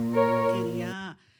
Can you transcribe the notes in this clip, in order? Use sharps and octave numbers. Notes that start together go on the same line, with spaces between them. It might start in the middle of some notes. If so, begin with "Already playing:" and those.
Already playing: A#2
A#4 C#5